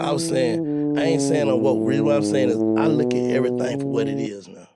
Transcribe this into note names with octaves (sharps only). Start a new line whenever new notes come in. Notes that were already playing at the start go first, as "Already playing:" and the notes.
Already playing: E3
D3
C#3
A2
G#2
A2
B2
C#3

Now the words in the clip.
I was saying. I ain't saying I'm woke. Reason what I'm saying is I look at everything for what it is now.